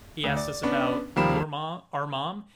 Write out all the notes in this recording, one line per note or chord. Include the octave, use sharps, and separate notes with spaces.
D2
D5
B3 C#4 D4
D#2 F3 G3 A#3 B5 E7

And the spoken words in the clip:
He asked us about your mom, our mom.